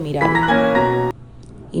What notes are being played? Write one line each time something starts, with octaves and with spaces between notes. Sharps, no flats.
E3 B5 B6
A#5 A#6
F#6
A#3 C#4 G#5 G#6
B2 A#5 A#6